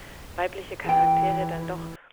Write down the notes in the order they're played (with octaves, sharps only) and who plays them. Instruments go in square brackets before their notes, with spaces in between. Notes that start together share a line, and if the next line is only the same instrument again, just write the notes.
[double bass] E3 [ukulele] G#4 G5